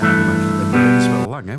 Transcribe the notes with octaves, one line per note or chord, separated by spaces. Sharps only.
G2 E3 A3
B2 G3 B3